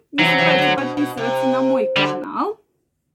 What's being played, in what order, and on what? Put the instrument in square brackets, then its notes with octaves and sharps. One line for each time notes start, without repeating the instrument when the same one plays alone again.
[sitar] C3 E3 [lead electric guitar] F#3
[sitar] C3 E3
D3
B2
B2
C3
[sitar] D3 [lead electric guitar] G3